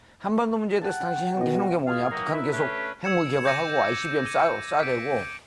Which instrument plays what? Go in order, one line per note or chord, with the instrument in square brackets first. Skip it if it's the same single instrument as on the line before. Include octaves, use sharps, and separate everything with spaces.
[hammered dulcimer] F#5 G5 A5
[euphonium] B2 [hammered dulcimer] D#5 C#6
[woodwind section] F4 G#4 F5
D#3 E3 F#3 A#3 D#4
E4 A#4 B4 E5
A3 C#4 D4 G4 B4
[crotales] E6 G#6 C#7 E7
D6 G6 G#6 A#6 C#7 D#7
D#7
B6 D7